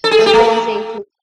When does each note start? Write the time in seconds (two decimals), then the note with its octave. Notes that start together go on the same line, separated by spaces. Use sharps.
0.04 A4
0.11 G#4
0.19 A3
0.26 G4
0.33 A3